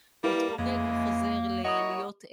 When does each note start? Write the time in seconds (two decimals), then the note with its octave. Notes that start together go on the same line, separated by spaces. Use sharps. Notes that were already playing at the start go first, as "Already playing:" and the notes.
0.24 G3 A#3 E4 B4
0.59 F2 C#3 E3 G#3 A#3
1.65 A#3 E4 C#5 D#5 F#5 D#6